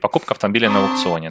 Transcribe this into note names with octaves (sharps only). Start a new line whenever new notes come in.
C4 D4 A5 A#5 C#6 D#6